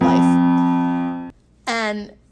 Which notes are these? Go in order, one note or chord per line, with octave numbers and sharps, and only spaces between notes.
F2